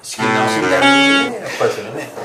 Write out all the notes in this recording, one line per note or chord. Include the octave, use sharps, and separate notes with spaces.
A2
F#2
C#4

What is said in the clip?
仕切り直しみたいな部分でやっぱりそれはね。